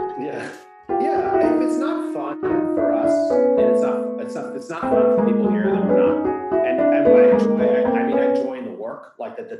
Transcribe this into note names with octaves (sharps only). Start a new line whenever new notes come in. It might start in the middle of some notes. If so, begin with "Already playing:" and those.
Already playing: F#4 G#4
F4 G4
F#4
G4
E4 F#4
D#4 F4
F#4
D#4 F4
D4 E4
D4 E4
B3 C#4
A3 B3
C4
A3 B3
G#3 A#3
F#3 G#3
G3
F#3 G#3
D4
B3 C#4
C#4 D#4
F#4 G#4
E4 F#4
D4 E4
A3 B3
G#3 A#3
A3 B3
A#3 C4
B3 C#4